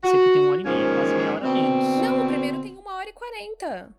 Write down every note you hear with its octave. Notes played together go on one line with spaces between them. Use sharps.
F#4
G#2 D#3 F3 A#3 C#4
B2 D3 C4